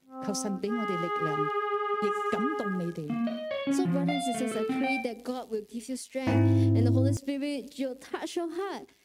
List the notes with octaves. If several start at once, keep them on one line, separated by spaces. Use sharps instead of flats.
C4
G#4
A#3
D#5
C#5
C#4
F3
F5
A3
A4
C4
G5
G#2 C4 E4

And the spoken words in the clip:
求神俾我哋力量，亦感動你哋。So, brothers and sisters, I pray that God will give you strength and the Holy Spirit will touch your heart